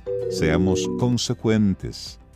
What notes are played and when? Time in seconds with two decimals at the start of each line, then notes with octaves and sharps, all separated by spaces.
0.06 A#2 G4 B4
0.22 F#4 A#4
0.30 F#3
0.38 D4 F#4
0.53 A#2 D4 F#4
0.68 F#4 A#4
0.77 F#3
0.84 B3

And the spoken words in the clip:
seamos consecuentes,